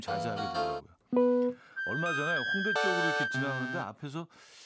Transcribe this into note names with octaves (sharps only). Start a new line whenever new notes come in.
E2 E3 A#3
A#3 C#4 F#4
A3 C#4 D#4 F4 C5
B3 B4
G6
D#6
G#6
A4 D5 F#5
C3